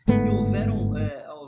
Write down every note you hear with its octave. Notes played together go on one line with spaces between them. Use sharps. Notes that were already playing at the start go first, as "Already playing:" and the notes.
G1 G#2 A3 B3